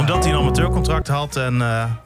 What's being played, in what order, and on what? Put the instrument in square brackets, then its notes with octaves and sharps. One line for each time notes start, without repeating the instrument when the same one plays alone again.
[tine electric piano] C#2 F#4
B2 G3 B3
B1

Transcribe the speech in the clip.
Omdat hij een amateurcontract had en eh,